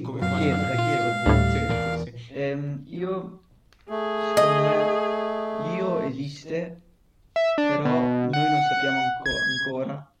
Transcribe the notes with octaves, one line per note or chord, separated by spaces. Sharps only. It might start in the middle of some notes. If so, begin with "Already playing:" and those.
F#2 F5
F4
D2 A2 G3
E2 A#4 D5
A3 G#4
D#5
E5
D4
B2
F#5
G#6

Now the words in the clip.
come La quasi una Chiesa, la Chiesa, tradizione. appunto, Sì, sì. sì. Ehm, io, secondo me, Dio esiste, però noi non sappiamo anco- ancora